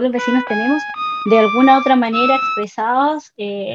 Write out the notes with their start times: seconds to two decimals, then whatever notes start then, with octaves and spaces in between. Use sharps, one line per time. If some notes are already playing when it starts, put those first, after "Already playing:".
0.18 B4
0.50 G#5
0.97 D#6
1.29 D6
2.14 E6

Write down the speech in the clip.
los vecinos tenemos de alguna otra manera expresados